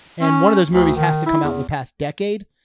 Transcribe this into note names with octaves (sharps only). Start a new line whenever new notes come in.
C#4
D2
D#3
E4
E2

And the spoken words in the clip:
and one of those movies has to come out in the past decade.